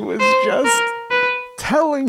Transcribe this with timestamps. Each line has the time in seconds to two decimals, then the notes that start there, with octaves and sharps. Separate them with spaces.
0.20 C5
0.65 A#4
1.10 B4